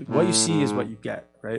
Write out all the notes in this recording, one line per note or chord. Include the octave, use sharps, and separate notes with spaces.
A2
G#2